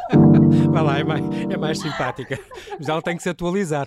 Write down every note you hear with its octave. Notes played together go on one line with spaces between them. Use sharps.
G2 D3 E3 A#3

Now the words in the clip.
Vai lá, é mais, é mais simpática. Mas ela tem que se atualizar.